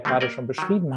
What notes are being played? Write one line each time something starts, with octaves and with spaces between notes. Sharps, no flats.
D3 G3 A3 A#3 C4
A#3 A#4 D5 D#5
D#3 F#3